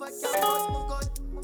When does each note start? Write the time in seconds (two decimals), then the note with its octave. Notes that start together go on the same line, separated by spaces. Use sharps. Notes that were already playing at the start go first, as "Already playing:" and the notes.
0.25 B4
0.33 G3
0.42 G#4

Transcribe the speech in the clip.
her, can't bust my gun.